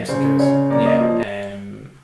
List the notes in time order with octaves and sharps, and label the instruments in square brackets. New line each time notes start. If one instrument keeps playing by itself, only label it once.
[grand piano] C#3 [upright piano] C5
[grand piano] C#3 [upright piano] C#5
[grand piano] A#3 [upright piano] D5
[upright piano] D#5
[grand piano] F3 [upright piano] C5